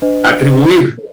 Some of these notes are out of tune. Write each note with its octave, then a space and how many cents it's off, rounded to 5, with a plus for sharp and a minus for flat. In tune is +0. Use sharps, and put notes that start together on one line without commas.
D4 +0 B4 +45 D#5 +0